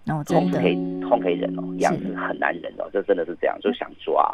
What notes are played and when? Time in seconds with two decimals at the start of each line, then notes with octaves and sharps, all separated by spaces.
0.29 F3 C#4 F#4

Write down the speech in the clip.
哦，真的。痛是可以痛可以忍哦，痒是很难忍哦，这真的是这样，就想抓。